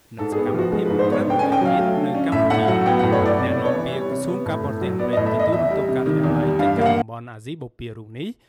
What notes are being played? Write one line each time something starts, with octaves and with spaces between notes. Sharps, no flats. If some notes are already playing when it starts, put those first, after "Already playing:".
G#2 A4
G#4
B3
G4
F3 F#4
G#3 F#4
B4
G#2
C5
B3 C#5
D3 G5
G#5
C#4
G5
F#3 F5
A3
D3
C#4
A2 E5
A2 F#5
F#3 F#5
B3 G5
F#5
A2
C#5
A2 D5
C3 D5
B3
C#5
E3
G3
C3
B3
A2
A2
F#3
B3 D5
D#5
A2
E5
A2
D#5
E2 E5
G3
C3
D#3
E2
G3
G2 F5
A#3 F5
F#5